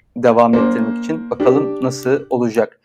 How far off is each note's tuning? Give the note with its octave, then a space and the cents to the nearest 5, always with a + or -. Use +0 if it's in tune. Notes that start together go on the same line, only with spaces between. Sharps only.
A#3 +15 D4 -45 C5 +5
D4 +0 G4 +5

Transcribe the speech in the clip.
devam ettirmek için bakalım nasıl olacak.